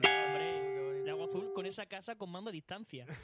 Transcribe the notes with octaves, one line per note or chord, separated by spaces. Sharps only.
G4 F5 F#5 G#5